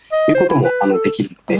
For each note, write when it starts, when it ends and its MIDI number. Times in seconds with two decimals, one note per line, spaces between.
0.12 0.33 75
0.35 0.45 72
0.49 0.59 64
0.64 0.90 71
0.93 1.13 69